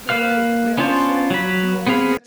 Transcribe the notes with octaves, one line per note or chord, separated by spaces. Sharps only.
A#3 B4 F5 F6
B3 C#4 D4 F4 C5
F#3 B5
B3 C4 G#4 F5 B5